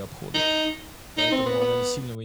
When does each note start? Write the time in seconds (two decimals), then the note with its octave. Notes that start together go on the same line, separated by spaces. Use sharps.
0.34 D#4
1.18 D#4
1.32 C4
1.46 B3
1.61 B3